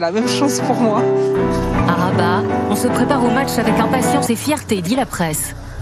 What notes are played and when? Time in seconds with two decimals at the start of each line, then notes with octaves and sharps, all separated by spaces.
0.21 B2 G3 B3
0.59 C3 E3 G3 D4 G4
0.97 C3 G3 D4 G4
1.35 C3 F#3 B3 E4
1.73 F#2 E3 B3 D4
2.11 A2 G3 D4 F#4
2.49 A2 G3 B3 D4 F#4
2.87 C3 E3 A3 C4 E4
3.25 E3 B3 F#4
3.64 F#2 E3 A3 D4
4.01 E3 B3 F#4